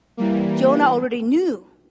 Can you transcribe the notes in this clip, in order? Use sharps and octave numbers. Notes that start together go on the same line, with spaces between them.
E3 G3 A#3